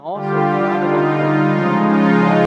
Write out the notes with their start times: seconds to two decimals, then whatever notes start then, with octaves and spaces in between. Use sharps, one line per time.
0.14 D3 G3 F4 G4
0.83 D#4 F4
1.53 C#3 F3 G#3
1.86 D#4 F4